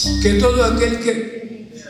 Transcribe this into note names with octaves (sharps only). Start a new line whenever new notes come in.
C2 G2 D4 A#6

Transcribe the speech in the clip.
Que todo aquel que,